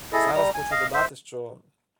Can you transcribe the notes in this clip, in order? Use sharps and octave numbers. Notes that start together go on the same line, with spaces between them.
E4 G#4 A4 D#5
G3 A#5
G#5
D#5 F5
C5 E5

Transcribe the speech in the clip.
зараз хочу додати, що